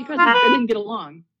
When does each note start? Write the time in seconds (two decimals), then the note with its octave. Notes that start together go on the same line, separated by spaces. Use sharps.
0.18 F4
0.26 A#3
0.34 B4